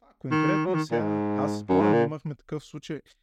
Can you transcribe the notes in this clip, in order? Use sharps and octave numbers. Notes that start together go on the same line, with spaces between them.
D#3
F#3
D#3
A#2
G#2
F#2
G#2
A#2